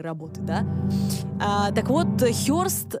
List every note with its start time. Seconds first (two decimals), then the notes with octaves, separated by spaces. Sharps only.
0.22 F#2 B2 D3 E3 G3
1.39 G1 F#2 C3 G3 A3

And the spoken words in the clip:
работы, да. А, так вот, Хёрст